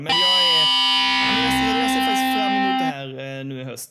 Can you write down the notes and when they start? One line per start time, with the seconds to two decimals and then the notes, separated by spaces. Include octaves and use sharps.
0.09 C4 B5